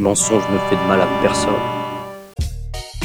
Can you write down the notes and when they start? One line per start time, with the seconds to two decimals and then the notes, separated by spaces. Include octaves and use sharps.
0.19 B2 G3 D5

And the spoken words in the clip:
mensonge ne fait de mal à personne.